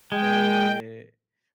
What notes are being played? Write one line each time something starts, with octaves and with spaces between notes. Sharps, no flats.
G#3 G5